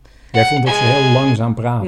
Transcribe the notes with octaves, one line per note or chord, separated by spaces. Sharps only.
F#5
G#3 G#5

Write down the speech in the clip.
Jij vond dat ze heel langzaam praatte.